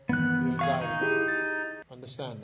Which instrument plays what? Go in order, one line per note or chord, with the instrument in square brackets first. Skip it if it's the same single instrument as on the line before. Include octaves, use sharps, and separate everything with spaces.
[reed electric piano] G2 D#3 E3 [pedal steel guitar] B3 F#6
[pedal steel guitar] G#4 F5 C#6
D#4
[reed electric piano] E4 G4 G#4
A6